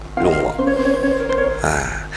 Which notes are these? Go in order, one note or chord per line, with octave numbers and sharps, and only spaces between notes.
F4 F5
D#5
F5
A#4
C#4 C5
C#5
C#4 C5
C#5
C5
C#4 C#5
C5
A#4 C#5
C5
A#4 C#5
C5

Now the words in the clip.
如磨。哎。